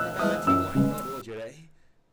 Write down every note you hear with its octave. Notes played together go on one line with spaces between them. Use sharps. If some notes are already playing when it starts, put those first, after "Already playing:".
Already playing: E6 F#6
G#3 B3 E4 D#6
F#2 E6
C#3 G#3 B3